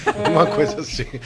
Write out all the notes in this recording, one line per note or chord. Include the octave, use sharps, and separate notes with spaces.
G#3